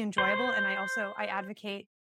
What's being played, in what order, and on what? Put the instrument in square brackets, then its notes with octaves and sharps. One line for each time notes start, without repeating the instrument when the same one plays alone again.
[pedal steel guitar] C5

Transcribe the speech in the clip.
enjoyable and i also i advocate